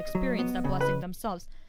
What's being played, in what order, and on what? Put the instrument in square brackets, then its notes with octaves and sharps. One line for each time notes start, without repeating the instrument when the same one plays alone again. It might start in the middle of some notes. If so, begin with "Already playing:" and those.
Already playing: [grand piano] D#5
[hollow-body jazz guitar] F#3
B3
C#3
[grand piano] B4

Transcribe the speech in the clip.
experience that blessing themselves.